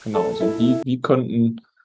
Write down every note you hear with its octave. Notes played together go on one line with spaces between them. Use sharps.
A4
E4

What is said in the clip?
Genau. So, wie, wie könnten,